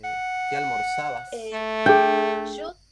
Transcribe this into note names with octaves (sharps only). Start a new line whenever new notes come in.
F#5
A3
D4 G#4 G5